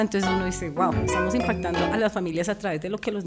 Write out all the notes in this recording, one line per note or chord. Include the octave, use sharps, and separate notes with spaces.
F#1 F#3 A4 F#5 C#6
B3 E4
G1 D#2 A2 C#3 F#4 D7
D#4 B4 C5
F2 F5 D#7
A3 D4 E4 C5 C#5 G#5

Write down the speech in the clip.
Entonces uno dice, wow, estamos impactando a las familias a través de lo que los